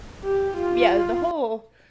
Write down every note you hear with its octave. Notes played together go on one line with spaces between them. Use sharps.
G4
F4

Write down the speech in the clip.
Yeah, the whole